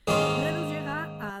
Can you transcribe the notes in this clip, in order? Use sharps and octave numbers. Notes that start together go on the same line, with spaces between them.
G#2 D#3 A#3 C#4 F4 G#4